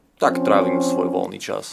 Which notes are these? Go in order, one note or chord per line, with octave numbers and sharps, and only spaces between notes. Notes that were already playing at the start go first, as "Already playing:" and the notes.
F3 C4 C#4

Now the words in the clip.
tak trávim svoj voľný čas.